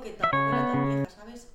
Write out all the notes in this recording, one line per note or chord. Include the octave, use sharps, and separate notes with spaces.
E5
C#3 C#5
B3
C#3